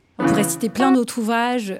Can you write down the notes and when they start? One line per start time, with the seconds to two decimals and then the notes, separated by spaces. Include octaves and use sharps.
0.20 C#3 E3 B3
0.80 F#4